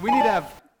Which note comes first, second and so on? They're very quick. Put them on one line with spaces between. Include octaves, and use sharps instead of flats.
G#5 B5 A5 D5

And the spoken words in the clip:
we need to have